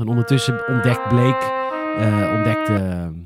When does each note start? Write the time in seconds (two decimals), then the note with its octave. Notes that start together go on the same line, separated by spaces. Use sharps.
0.10 A#3
0.91 C4
1.71 D#4
2.11 D#4